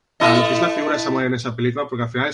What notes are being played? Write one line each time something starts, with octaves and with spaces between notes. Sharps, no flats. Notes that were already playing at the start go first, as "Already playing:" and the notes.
A3 E4 D#5